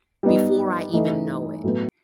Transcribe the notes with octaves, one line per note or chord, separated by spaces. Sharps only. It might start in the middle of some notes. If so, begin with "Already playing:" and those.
G3 B3 D#4
E3 A3 D#4
A2 F#3 B3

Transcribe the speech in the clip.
before I even know it.